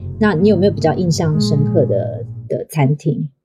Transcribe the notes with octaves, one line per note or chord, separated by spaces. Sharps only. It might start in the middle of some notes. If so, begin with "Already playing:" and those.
Already playing: F#1 F2 C3
G#1 F#2 C#3 A#3
A#3
A#1 G#2 G#3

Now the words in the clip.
那你有没有比较印象深刻的的餐厅？